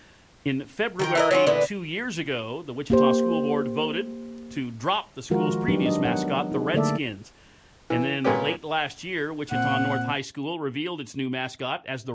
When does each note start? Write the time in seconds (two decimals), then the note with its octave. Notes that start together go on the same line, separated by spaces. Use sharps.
0.99 D#3 A#4 G5
1.15 E4 A#4 D#5
1.31 F#3 C#4 F4
1.46 A#2 D3 E3 B3
2.90 A#3 G4 C5
5.30 D#3 F3 G#3 F4 F#4 A#4
5.68 F#3 D4 D#4 G4 B4
5.83 D4 D#5
6.05 B3 A#4 C#5 F#5
6.52 D#4 G#4
6.74 D3 A3 A#3 A4 D5 E5
7.90 E3
8.24 A#2 G#3 B3 C#4 G4
9.51 A#2 C4 F#5